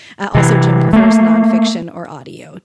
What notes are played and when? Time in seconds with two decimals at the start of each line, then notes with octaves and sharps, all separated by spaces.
0.35 C3 E3
0.93 A3 A#3